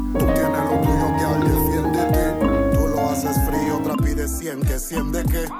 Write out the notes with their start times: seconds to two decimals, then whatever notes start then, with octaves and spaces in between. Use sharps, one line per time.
0.14 F2 D#3 A#3 C#5
0.28 D#5
0.43 A#5
0.58 G#5
0.71 F1 D#2 D#3 A#3 C#4 F5
0.86 A#5
1.00 G#5
1.14 A#5
1.27 G#2 D#3 C#4 A#5
1.56 A#5
1.84 D#2 D#3 A#3 G#5
1.98 F5
2.13 D#5
2.26 A#4
2.41 G#2 G#3 C#4 C#5
2.96 F2 C#3 G#3 C#4 F5
3.25 G#5
3.53 G#1 G#2 D#3 C#4 A#5